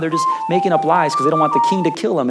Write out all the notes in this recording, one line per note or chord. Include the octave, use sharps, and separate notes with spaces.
C6
A5
G5
G5
A#5
D6
D6
A#5
A5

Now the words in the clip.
They're just making up lies because they don't want the king to kill them.